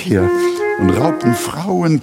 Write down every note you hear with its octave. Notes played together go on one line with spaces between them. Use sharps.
F4
G#4
F4
D#4
F4